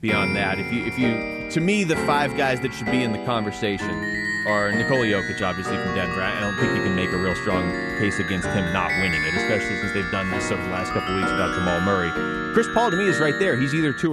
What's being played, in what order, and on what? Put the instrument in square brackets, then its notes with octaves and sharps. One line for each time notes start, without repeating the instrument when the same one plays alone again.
[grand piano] F2 C#3 F#3 A#3 [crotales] C7 D7
[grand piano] G3 A#3 D#4 G4 [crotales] C7
[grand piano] D2 C#3 F#3 A3 C4 [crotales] B6
[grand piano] G3 B3 E4 G#4 [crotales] B6
[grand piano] G#2 E3 G#3 [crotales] A6
[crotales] A#6
B6
A#6
B6
[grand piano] B2 F#3 A#3 D#4 [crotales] A#6
[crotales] G#6
F#6
D6
[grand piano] B2 G3 A#3 [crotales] D#6
[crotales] C#6
D6
G6
G#6
[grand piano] C3 F3 A#3 C#4 F4 [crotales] A#6
[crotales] B6
B6
[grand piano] D#3 F#3 A#3 C#4 F4 [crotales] C7
[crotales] A6
A6
G#6
G6
[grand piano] D2 D3 G3 [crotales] F#6
[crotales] G6
B6 C#7
C7
A6
G#6
[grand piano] G3 A#3 D4 F4 [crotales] G6
[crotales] F#6
F6
D6
C#6
[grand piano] A#2 F#3 B3 D#4
[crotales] D6
D#6
E6
[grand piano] D#3 F#3 B3 D4 [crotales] F6
[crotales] F#6
G#6
A6
[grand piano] D#3 F#3 A#3
[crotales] G#6
G6
G#6
A6
[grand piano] E3 G3 A#3 [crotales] A#6